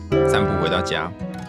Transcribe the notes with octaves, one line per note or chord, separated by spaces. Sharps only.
D3 G3 E4 G4 C5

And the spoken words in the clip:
散步回到家。